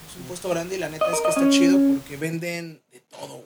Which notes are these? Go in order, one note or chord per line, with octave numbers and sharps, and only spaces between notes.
D#5
A#4
D#5
C#4